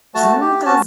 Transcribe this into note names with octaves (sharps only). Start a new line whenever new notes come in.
A3 F#4 A5
G4
C#4 F#4 A5